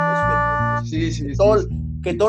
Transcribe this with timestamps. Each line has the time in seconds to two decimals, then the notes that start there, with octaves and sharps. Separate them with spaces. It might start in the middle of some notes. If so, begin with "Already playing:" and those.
Already playing: E3 D4 D5
0.22 A#1
0.59 A#2
0.96 A#1
1.33 A#1
1.71 D#2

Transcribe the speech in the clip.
que últimos años. Sí, sí, sí. Todo, sí. que todo